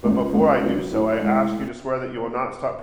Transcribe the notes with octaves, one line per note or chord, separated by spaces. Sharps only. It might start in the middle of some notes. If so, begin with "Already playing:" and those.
C#2
C#2
F#3
A2
G#3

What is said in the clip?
But before I do so, I ask you to swear that you will not stop